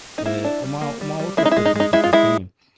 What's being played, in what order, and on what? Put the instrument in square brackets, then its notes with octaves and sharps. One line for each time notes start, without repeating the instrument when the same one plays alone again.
[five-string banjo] D#4
A#3 E4
D4
G3
A#3
G3
G3
G#3 E4
D#4
E4
G#3
D#4
G#3 D#4
G#3 E4
F4
G#3 E4